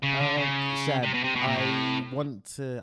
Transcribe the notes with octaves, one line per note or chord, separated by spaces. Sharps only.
C#3
D3
C#3
C3
B2
C3
B2
A#2
A2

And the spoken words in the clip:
Um, Shan, I want to.